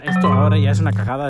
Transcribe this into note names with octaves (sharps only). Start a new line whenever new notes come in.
F#3
C3
G#2
B2
G#2